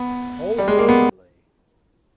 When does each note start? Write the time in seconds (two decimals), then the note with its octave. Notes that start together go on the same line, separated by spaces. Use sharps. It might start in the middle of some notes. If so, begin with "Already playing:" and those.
Already playing: B3
0.58 G3
0.68 G#3
0.79 A#3
0.89 B3